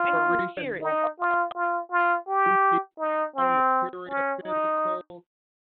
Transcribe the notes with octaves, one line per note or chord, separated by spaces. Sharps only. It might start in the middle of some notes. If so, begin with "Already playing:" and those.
Already playing: F4
D#4
F4
F4
F4
G4
D#4
C4
C#4
D#4